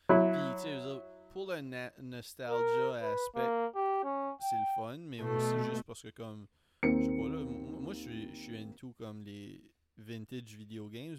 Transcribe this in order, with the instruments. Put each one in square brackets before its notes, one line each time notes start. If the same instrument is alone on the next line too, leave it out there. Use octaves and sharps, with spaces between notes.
[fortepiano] F#3 E4
[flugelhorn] A#4
B4
A#3
G4
C#4
G5
[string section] B2 A3
[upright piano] D#2 C4 A#4 C#7